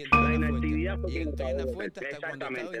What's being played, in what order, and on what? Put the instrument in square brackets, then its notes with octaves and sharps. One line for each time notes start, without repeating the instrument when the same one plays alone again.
[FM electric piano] D2 A#3 [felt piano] D6 D#7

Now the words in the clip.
y entrena la inactividad fuerte. fue Y entrena fuerte hasta Exactamente.